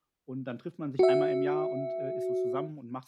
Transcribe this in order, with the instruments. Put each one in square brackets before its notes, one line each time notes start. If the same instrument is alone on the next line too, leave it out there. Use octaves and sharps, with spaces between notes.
[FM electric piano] F#4 E5